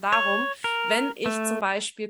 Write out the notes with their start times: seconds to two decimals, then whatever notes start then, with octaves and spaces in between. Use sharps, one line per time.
0.12 C#5
0.64 A#4
1.26 A3